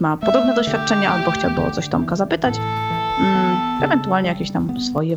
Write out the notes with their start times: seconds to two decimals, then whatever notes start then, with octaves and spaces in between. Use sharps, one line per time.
0.23 A3 E5
0.67 D3 G4
1.12 A3
1.57 D3
2.02 E3
2.46 A2 A4
2.90 E3
3.35 B3
3.80 C#3
4.24 G3
4.69 B3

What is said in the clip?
ma podobne doświadczenia albo chciałby o coś Tomka zapytać, mm, ewentualnie jakieś tam swoje